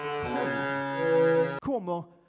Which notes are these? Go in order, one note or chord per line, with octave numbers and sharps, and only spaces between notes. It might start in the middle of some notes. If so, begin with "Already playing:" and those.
Already playing: D3
B2
C#3
E3